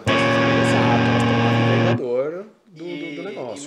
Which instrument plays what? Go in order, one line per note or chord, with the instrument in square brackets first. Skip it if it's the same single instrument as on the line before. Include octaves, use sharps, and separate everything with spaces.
[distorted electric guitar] A#2 C#4